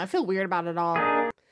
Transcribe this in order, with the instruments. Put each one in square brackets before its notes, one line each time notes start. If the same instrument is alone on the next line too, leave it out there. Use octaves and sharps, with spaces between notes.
[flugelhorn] A#3 [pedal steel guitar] D4 D#4 G#4